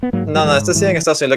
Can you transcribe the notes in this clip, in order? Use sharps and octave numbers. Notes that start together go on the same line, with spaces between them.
B3
G#2 F#3 A#3
G#2 F#3
E3 G#3
G#2
G#2 E3